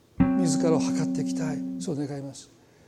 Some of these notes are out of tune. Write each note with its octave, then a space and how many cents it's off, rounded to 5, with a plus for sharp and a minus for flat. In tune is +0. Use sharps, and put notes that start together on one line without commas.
F#3 +0 C4 +0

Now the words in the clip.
自らを測っていきたい。そう願います。